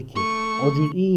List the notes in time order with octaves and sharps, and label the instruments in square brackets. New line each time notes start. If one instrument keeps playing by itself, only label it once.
[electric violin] A3 C#6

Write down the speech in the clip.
ki o cüz'i